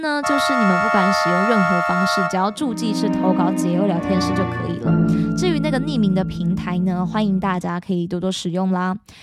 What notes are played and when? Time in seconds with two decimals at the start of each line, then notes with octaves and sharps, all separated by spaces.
0.23 D#5 F5 A5 C#6 E6
2.53 F3 G3 C4 D#4
3.98 F2 A#2 D4 F#4 D5
4.84 G#1 E3 F3 A3 D4 F6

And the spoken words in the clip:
呢，就是你们不管使用任何方式，只要注记是投稿解忧聊天室就可以了。至于那个匿名的平台呢，欢迎大家可以多多使用啦。